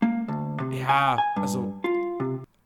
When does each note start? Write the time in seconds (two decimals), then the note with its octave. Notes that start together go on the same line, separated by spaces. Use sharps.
0.02 A#3
0.28 D2
0.60 C3
0.89 G#5
1.18 G#5
1.36 G2
1.84 F4
2.20 C3